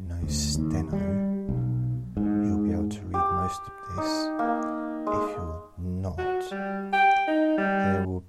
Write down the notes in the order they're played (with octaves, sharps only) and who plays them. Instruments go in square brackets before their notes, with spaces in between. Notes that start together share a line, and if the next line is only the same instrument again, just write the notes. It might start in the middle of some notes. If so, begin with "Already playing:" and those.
[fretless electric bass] D2
D#2
G3
B1
G#2
[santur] G4
D#4
A#3
G#3
[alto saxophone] F#4
G3
G5
D#4
G3